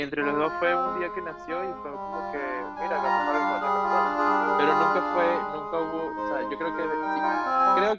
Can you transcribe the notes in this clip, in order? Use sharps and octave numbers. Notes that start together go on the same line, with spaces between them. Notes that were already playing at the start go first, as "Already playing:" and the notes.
G#3
F4
C4
G#3
G#3
F4
C4
G#3
G3
F4
D4
G3
G3 G#5
F4 G#5
A#5
D4
F5
G3
G3 G#4
F4
G#4
D4
G#4
G3
A#4
G3 G#4
F4
D4
G3
G#3
G#3
D#4
D#4
G#3 C5
G#3
D#4
A#4
D#4
G3 G5
F4
G#5
C4
G#5
G3